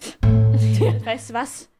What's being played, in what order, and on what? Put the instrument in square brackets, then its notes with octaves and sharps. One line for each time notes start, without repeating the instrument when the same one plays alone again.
[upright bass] A2